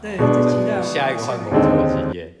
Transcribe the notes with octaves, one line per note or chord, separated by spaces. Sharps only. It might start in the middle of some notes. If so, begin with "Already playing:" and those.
B2 G#3 D4
D#2 D3 G#3 C4 D#4